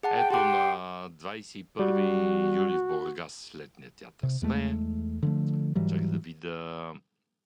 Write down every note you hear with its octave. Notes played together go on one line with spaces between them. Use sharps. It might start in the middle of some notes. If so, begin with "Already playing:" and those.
G#4 F#5 A5
G5
G4 F#5 G5 C6 D6
G3 F#4
C3
E2 G#3 A3
D3 F3 A3
G#2 E3 F#3 G3